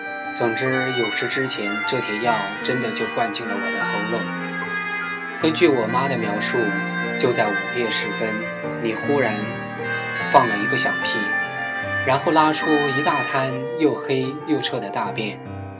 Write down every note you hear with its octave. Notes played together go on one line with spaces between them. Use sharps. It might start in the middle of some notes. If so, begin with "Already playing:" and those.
Already playing: C4 E4 G4 G5
C4 E4 G4 F#5
F5
B3 D4 G4 F5
B4
A#4
A#3 D#4 F#4 B4
B3 D#4 F#4 A#4
B3 E4 G4 G#4
A#3 D4 G4 A4
C5
B4
G3 A#3 C#4 E4 G4 C5
G3 A#3 D4 F#4
B3 D#4 G4
C4 D#4 G4 C#5
B3 D#4 F#4 C5
C#5
D5
G#3 C#4 F4
C4 D#4 F#4
B3 D4 F4 D#5